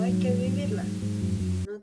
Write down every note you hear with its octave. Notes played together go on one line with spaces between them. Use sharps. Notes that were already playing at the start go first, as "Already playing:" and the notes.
Already playing: F#3
G#2
G#2
G#2
G#2
G#2
G#2
F#2
F#2